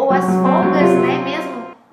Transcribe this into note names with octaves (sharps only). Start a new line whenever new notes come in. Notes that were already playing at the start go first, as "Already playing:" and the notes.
F#3
F#3
C4
F#3
C3 F4
C4